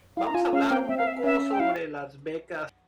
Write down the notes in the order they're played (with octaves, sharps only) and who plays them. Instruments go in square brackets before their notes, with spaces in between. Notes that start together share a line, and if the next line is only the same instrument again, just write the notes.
[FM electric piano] E4 [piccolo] F5
[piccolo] A#5
[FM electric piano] F4 [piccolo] G#5
[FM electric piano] C#4 [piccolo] F5
[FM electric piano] C4 [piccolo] G5
[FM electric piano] C4 [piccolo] E5
[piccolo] F5
E5
[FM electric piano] C#4 [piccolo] E5
[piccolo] G5
[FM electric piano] E4 [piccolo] F5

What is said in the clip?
vamos a hablar un poco sobre las becas.